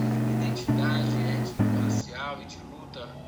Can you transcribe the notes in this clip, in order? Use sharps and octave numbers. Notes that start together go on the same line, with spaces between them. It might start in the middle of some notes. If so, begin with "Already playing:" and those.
Already playing: B2 A3 D4
B2 A3 D4
A2 G#3 B3 D4